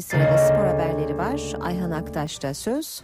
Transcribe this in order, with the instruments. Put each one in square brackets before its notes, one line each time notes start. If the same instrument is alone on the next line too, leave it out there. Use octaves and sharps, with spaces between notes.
[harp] D2 C#3 A#3 D#5 A6 C7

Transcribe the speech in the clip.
Sırada spor haberleri var. Ayhan Aktaş'ta söz.